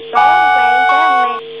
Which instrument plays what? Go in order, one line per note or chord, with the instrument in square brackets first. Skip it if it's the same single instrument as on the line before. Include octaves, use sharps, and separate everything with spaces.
[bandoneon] F#5 [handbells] G#5 D6
[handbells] C#6